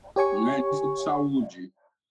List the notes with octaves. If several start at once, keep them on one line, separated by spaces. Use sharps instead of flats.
G4 C#5 G#5 C#6